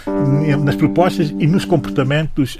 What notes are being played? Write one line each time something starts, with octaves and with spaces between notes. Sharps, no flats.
G3 D4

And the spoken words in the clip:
nas propostas e nos comportamentos